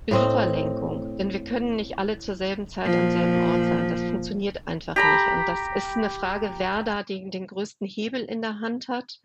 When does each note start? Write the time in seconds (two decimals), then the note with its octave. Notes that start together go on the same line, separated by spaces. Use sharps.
0.11 A2 C4 D#5
2.85 A#2 F3
4.96 G4 A#5 B5